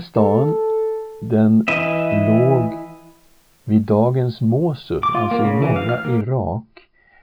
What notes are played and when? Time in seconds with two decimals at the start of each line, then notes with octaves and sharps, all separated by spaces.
0.16 A4
1.68 E3 E4 B4 D#5 E5
5.03 D6
5.15 F4
5.31 A#3
5.45 C#3
5.62 E3
5.76 F5
5.89 F6
6.05 A#3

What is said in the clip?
staden, den låg vid dagens Mosul, alltså i norra Irak.